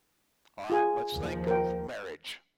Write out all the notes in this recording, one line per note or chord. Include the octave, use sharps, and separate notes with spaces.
F4 G#4 G#5
D#2 F3
A#4 G5